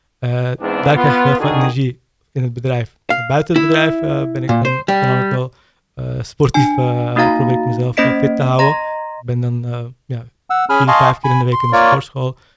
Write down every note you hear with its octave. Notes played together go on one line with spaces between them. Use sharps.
E2 G#2 C4 D4
B3 F4
D3 D#3 F#4 G#4
F5
E4
A#2
C5
G3
D4 G#5
A#3 D#4 F#4 F5 A#5 A6
A#3 C#4 C5 D#5 B6 D7
D#5 A#5 C6 A#6
F#5 E6
C#4 G#4 G#5 B5 F6
D#5 F5 G#5 A5 C6 C#6
G#5 B5
C6
A#3 F4 A#4 C#5 D5 C#6